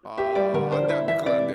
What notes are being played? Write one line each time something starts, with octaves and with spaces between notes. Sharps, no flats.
G4 E5
G3 D5
D3 A#4
D4 C5
E4 E5
E3 E5
C3 D5